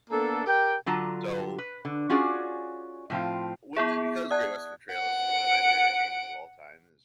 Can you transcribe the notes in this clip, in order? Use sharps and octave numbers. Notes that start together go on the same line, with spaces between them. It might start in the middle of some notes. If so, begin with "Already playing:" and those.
A#3 B3 D4 A4
G4 A#4 G5
D3 F#3 F4 A5 A#5
B4
D3
C#4 F4 F#4 G#4 D5
A2 F3 C4 F4
B3 E4 G#4 E5 C#6
D5 F#5 A5 D#6 F#6 G#6
F#5 D7